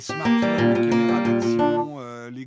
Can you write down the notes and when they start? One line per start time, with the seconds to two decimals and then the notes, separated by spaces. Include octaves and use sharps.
0.09 G4
0.25 A#3
0.42 G3
0.58 A#2
0.75 A#2
0.91 A#3
1.09 G3
1.25 A#2
1.42 A#2
1.59 D4